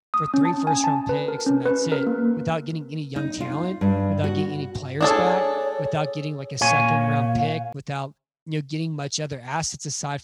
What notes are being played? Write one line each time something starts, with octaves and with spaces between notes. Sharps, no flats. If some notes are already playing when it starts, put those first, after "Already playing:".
D#6
C#4
A5
G#5
A5
B4
A#4
C#4
B4
A#4
A#3
D#4
F4
G2
F#4
D4 G#4 A4 C#5
A#2 C#5 F5 G#5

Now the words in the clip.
for three first round picks, and that's it without getting any young talent, without getting any players back, without getting like a second round pick, without, you know, getting much other assets aside